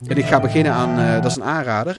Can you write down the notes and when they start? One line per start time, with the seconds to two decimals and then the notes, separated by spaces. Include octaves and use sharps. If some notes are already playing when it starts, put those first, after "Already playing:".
Already playing: B2
0.08 E3 E4
0.19 G1 D#5 E5
0.38 A2 G5
0.53 E3
0.68 B1 A5
0.83 B1 G5
0.98 E3 F#5
1.14 E3